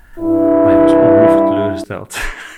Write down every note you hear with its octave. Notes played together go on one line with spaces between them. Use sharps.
G2 E4